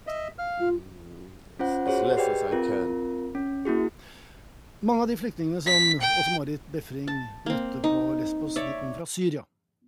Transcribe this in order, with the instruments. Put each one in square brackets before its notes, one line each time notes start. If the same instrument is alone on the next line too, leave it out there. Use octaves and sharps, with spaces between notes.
[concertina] D#5 E5
F5 F6
[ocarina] F4
[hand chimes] C#4 F4 C5 F#5
F#4 G#4 C5 C#5 F#5
G4 G#4 B4 D5 D#5 G5
C4 F4 A#4
C#4
A#3 E4 F#4 G#4
[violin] B6
G5
[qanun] A5
A#3 C4
D#4
C#5 D5 E5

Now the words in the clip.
mm, as, as less as I can. Mange av de flyktningene som Åse Marit Befring møtte på Lesbos, de kom fra Syria.